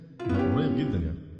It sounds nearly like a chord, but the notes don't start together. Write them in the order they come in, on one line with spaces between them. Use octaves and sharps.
F4 E4 B3 C#4 G4